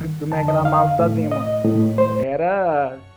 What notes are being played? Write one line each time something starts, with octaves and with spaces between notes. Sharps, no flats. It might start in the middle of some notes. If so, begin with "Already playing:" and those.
Already playing: G2 D#3
F2 D3 A5
D#5
F5
A2
D#5
A2
C5